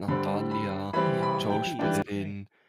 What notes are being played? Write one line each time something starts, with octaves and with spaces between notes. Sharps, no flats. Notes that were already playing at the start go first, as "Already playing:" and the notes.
D3 G3 C4 B5
B5
E3 G3 C4 B5
B5
G5
E3 G3 D4 G5